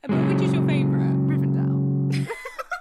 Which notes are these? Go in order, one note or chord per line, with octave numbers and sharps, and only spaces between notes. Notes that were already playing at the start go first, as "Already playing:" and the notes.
C#3 F#3 G#3